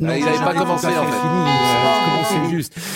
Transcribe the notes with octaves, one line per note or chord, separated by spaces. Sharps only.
B3
C#4
C#4
B3
B3
G#4
A3
B3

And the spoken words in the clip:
Non, il j'ai n'avait pas commencé, tout à en fait. Fini, euh, Pardon, je commençais Philippe. juste.